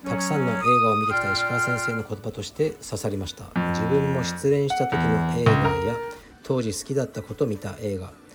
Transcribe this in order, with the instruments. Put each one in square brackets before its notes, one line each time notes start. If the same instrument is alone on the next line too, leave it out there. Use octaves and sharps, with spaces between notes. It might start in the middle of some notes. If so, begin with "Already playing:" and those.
[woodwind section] F#3 C#4
D#6
A#2 D5 G5 C6 F6
[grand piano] F2
F#5
E2
C#2
A#4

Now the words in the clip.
たくさんの映画を見てきた石川先生の言葉として刺さりました。自分も失恋した時の映画や当時好きだったこと見た映画。